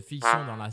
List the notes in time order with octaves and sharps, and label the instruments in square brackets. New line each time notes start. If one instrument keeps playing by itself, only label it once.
[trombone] A#2